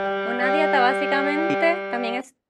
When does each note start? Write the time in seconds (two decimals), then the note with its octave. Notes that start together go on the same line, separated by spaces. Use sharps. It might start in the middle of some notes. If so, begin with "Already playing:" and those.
Already playing: G3
0.41 G3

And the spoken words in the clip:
Una dieta básicamente también es